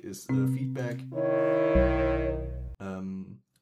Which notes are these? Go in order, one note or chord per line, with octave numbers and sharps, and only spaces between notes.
C3 C4
D#3 E4 C#5
B1